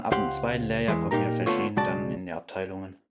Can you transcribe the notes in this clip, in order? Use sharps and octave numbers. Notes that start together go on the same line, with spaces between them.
C#2 G4 C5 F5 F#5 C6
E2 G2 E3 G#3
A#2 A#3 D#4 G4 A#4 A#5
D3 A3 B3 F4 A4 C#5
B1 C#3 G#3 F#4 D5 A5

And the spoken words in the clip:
ab dem zweiten Lehrjahr kommen wir verschieden dann in die Abteilungen.